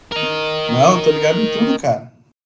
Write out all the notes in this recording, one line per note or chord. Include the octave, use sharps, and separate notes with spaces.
A#4 D#5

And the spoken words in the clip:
Não, tô ligado em tudo, cara.